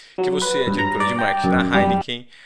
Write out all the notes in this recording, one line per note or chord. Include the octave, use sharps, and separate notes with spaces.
F#3
B4
G2
A#5
D5
G5
F#2
G3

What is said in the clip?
que você é diretora de marketing da Heineken,